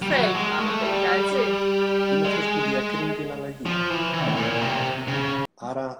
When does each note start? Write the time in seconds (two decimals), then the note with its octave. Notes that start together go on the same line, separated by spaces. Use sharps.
0.02 G3
0.11 F#3
0.35 G#3
0.58 A3
0.82 G3
2.24 G#3
3.66 F3
3.90 E3
4.14 E3
4.26 A2
4.37 A#2
4.61 C3
5.08 C#3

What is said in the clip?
θέλει μάλλον τελικά, έτσι. Είναι αυτός που διακρίνει την αλλαγή. Άρα,